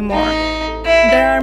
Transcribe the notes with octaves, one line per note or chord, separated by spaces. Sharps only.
D#4
E4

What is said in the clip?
more. There are